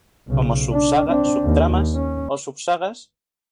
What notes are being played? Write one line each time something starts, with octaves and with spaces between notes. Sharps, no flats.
B1 C#3
D4
C4 D4
D#2
C#4